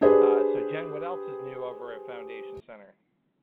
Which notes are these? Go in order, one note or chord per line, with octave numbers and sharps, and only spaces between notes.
D4 G4 G#4 B4 C5